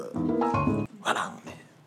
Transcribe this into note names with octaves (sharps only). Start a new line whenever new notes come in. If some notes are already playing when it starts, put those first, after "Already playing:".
E2 G#2
A#3 B3 E4
G#5 A#5 E6
D2 C#5 C6 C#6 D#7
A2 D3 G#3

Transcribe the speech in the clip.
Euh, voilà,